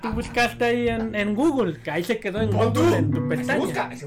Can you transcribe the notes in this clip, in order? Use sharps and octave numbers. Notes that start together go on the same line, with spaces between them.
A#2
A#2
G#2
D3
B2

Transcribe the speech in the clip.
tú buscaste ahí en, Google, que ahí se quedó en Google, en tu pestaña. Se busca, se